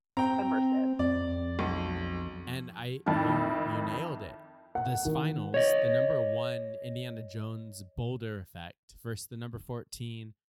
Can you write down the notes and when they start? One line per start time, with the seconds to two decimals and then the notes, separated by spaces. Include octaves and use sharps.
0.17 C4 G5 A#5
0.99 F2 D5
1.59 B1
3.06 F2 D#3 E4 A5 D6
4.75 F#5
5.05 D#3
5.54 C#5 D#5